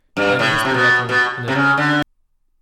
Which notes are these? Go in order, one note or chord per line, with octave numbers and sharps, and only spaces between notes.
G2
A2
C3
B2
B2
C3
C#3
D3